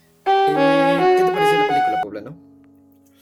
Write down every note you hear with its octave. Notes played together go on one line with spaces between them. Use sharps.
G4
C#4
F#4
G#4
F#5